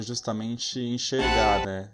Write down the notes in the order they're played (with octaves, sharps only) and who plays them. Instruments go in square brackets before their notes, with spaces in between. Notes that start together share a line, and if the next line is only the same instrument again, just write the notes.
[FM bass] A#1 [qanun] C3 F#4 [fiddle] C4 F#5 [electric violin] B4 A5